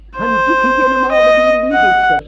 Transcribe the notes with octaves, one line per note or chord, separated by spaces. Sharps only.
C5
D#5
F#5